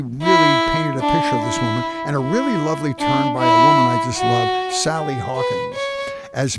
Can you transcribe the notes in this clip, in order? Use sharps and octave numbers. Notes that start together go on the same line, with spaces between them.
E4
D4
E4
E4
D4
E4
F#4
G4
B4
C#5